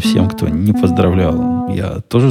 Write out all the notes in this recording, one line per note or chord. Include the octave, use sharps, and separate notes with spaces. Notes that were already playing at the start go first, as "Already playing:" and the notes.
A3
B3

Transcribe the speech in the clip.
всем, кто не поздравлял, я тоже